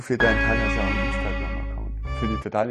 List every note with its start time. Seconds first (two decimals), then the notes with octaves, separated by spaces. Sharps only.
0.20 G#1 G3 C#4 G#6
2.05 C2 D5